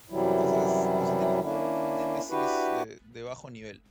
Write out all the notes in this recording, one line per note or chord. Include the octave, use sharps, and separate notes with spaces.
F#2 C3 E3 F#3 G3 E4
A#3 C#4 D4 E4
D4 E4 F#4 G4 B4